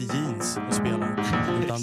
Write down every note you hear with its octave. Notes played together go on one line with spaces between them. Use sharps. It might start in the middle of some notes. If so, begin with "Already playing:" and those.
Already playing: G3
A#1
F3
A#1
G#2
A#1 G#3
F3
A#1
G#2
A#1
F3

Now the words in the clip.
i jeans och spelar. Utan